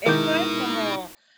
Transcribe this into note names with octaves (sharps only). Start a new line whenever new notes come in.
B2 D#3 G#3 D#4 E4 A#4 D6 G6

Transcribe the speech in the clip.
Esto es como